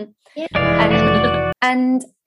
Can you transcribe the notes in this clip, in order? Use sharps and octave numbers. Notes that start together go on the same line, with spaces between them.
F1 E3 G#3 D5 F5
F#4 D5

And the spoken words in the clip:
Yeah. and and